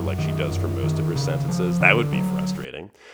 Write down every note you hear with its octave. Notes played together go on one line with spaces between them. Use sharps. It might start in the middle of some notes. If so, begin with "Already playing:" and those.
Already playing: F#2
D#3
F#2
D#3
C#3
F3
D3
F#3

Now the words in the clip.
like she does for most of her sentences. That would be frustrating.